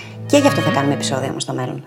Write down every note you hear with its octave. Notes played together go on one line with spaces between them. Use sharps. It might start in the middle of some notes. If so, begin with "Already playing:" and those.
Already playing: A2 E3 G3
C#5 D#5